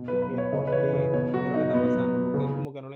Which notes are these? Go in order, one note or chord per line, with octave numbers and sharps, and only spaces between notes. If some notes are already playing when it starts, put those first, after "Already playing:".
Already playing: B2
B4
F#3
B4
B2 C#5
C#3 D#5
B4
E3 C#5
C#3 B4
B2 C#5
F#3 F#4
B2 D#4
A#2 B3
F#3
A#2
C#3